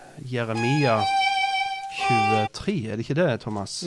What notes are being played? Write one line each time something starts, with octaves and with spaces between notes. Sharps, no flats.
G#5
G5
G4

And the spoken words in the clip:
Jeremia 23, er det ikke det, Thomas?